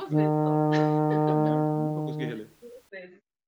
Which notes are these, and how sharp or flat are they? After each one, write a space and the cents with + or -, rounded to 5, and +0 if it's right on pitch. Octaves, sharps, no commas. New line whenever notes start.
D#3 -35